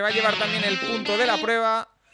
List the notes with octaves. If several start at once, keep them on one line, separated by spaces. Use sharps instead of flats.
G3
F#3
E3
F3
F#3
C4
D4
D#4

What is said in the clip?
va a llevar también el punto de la prueba.